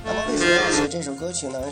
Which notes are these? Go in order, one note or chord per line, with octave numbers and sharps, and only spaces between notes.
A3
D2
F3
G#2
D3